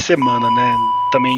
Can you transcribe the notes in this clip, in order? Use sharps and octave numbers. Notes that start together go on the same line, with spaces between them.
B5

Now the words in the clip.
a semana, né? Também